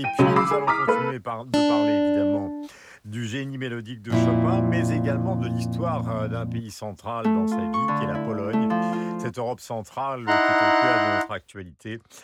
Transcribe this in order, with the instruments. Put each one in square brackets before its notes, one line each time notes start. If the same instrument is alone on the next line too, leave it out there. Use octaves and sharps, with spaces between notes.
[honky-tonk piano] G5 D#7
C#2 C#3 F#3
B5 D6 E6 C7
G#4
A#5 D6 D#6 F6 B6
A#3 A4 B4
[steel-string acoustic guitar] D4
[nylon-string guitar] F2 A#2 E4
[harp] A3
F4
C#6
D3
E4
A3
F3
F4
[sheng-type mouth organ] D#4 E4 F#5 A#5 C6 F#6